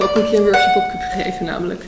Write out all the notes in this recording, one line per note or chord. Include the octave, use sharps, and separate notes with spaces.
D5
F#5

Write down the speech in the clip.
ook een keer een workshop op Cube gegeven namelijk.